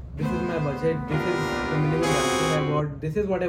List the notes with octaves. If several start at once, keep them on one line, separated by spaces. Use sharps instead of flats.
A3 B3 C5
D#2 G3 D4 F4 G4 A#4
F#2 C4 F#4 G#4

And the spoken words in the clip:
This is my budget this is the minimum ranking I want this is what I